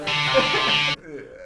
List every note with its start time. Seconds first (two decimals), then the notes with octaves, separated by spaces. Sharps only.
0.08 D3
0.27 C3
0.41 D3
0.54 C3
0.67 D3